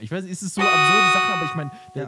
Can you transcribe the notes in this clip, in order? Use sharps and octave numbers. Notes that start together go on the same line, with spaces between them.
F#4 D#6